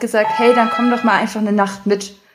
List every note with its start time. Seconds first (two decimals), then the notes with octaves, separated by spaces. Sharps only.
0.24 E5 G#5 A5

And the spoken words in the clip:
gesagt, hey, dann komm doch mal einfach eine Nacht mit.